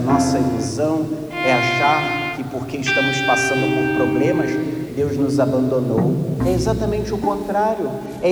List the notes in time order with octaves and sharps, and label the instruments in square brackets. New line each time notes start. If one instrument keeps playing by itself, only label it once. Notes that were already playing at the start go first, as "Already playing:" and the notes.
[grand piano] F2 C#3
[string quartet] F4
[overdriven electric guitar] G4
[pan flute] D#4
[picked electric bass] D3 D#3 F3 F#3
B1 A#2 C4
D4